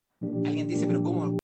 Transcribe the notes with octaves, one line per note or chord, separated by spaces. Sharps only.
A#2 F3 A#3 D4 G4
A#2 F3 A#3 D4 G4
G4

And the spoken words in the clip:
alguien dice, pero ¿cómo?